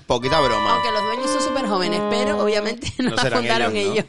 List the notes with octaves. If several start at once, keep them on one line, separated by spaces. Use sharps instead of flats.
D5 B5
D4 C5
G#3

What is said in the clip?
Poquita broma. Aunque los dueños son súper jóvenes, pero obviamente no, No la fundaron ellos, ellos.